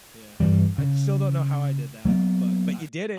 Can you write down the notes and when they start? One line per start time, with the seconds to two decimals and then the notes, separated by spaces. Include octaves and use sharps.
0.40 G2 E3 G3
0.78 C#3
2.05 F#3 G#3 A#3 B3